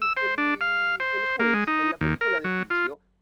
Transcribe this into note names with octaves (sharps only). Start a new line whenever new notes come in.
E6
C5
D4
F5
C5
A#3
G#3
D#4
D#2
A#4
F#3
F4